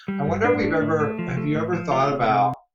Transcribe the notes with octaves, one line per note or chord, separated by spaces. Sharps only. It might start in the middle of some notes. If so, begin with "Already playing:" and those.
G3
G2
A2 D4
A3
A2
A3
F3
A3
A2
F3
A3 F4
C3
C3